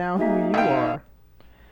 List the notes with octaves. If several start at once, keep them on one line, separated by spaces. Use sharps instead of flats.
A#3 D#4 F#4 G#4 E5 B6
B1 F5 G5